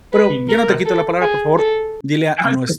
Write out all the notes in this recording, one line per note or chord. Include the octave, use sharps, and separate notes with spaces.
B4
A#4
A4
G#4
A4